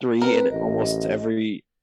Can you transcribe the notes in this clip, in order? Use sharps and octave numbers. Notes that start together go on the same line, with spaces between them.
C4 A#4 B4
A1 D#5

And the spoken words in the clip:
three in almost every